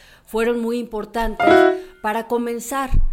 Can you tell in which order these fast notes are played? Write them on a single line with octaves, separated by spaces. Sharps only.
F5 D#5 E4 F#4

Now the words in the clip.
fueron muy importantes para comenzar